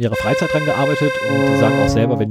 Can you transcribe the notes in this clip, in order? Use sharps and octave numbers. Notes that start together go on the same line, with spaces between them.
C5
C#3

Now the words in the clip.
ihrer Freizeit dran gearbeitet und die sagen auch selber, wenn